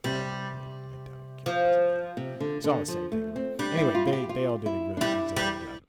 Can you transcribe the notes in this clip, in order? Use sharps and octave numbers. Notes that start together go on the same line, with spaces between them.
C3 G3
F3
C3
D3
D3
F3
A3
C4
G3 D4
E4
F4
F4
G4
F4
E4
D4
G3 E4
G3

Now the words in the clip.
Whatever. I, I don't care. It doesn't matter. It's all the same thing to me. Anyway, they they all did a really exemplary job.